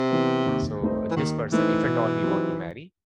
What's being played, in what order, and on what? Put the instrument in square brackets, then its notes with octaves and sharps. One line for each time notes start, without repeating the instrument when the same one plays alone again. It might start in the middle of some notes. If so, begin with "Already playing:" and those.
Already playing: [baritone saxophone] C3
[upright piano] E3 B3
D#2
D#3 A3 C4 D#4
[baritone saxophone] E3
[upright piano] D#2 [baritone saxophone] D#3
[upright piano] D#3 A3 C4 D#4 [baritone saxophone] E3
[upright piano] B2
F#3 C4 D#4 G4